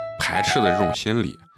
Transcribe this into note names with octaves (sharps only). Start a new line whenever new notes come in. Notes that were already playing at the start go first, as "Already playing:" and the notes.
Already playing: E5
G#5
F#5
D#5
D#5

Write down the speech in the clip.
排斥的这种心理。